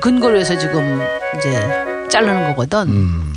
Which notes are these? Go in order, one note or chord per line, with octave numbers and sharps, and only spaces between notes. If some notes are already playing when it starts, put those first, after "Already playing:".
Already playing: C#5
F#4 D#5
C#4 C#5
D#5
B4
D#5
B4 C#5 F#5
C#5
C#4 D#5
C#5 F#5
F#4 D#5
D#5
B4
C#5 F#5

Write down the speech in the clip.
근거로 해서 지금 이제 자르는 거거든.